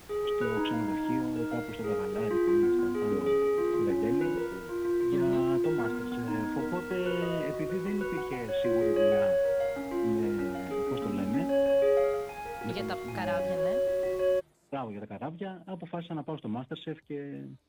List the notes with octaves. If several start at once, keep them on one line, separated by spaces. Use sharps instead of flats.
G#4
G#4
B4
D#4
F5
D#4
D#4
D#4
A#4
F5
A#4
G#4
G#4
G#4
F4
F4
B3
B3
G#4
C#4
G#4
G#4
F4
F4
C#4
F4
B4
A#4
A#4
F4
F4
F4
F4
F4
F4
A#4
B3
B3
B3
D#4
B3
A#4
A#4
F#4
B4
D#5
F#4
F#4
B4
F#4
B4
F#5
F#5
C#5
F4
G#4
C#5
F#5
C#5
A#4
F5
C#4
F4
F4
A#4
C#4
F5
G#4
C#4
A#3
C#4
C#4
C#5
C#5
G#4
F5
F5
G#5
A#4
F#4
F5
F5
G#5
C#5
F#4
C#5
C#5
F#4
F#4
C#5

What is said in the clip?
στο ξενοδοχείο κάπου στον Καβαλάρι που ήμασταν πάνω στο Βεντέλη για το Masterchef. Οπότε επειδή δεν υπήρχε σίγουρη δουλειά με, πώς το λένε, με Για το- τα με- καράβια, ναι. Μπράβο, για τα καράβια, αποφάσισα να πάω στο Masterchef και...